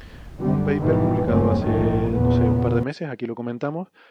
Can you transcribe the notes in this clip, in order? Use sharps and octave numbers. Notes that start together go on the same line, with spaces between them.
F#2 D3 G3
G#2 B2 D#3 E3 G3
F#1 E2 G2 A3 C4 C#4
A#1 G#2 D#3 A3
E2 A#2 C#3 B3